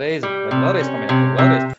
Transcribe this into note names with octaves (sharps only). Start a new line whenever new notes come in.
G3
C3
C#4
C3
C3